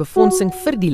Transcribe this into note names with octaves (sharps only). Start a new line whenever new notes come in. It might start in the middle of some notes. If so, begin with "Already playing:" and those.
F#4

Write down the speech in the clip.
befondsing vir die